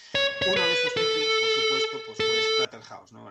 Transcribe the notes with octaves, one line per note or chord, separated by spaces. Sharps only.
C#5
C#5
B4
A4
A4